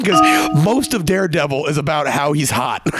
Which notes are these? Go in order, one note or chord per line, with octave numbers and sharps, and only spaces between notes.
D#4 E5 F#5 D#6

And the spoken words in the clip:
Because most of Daredevil is about how he's hot.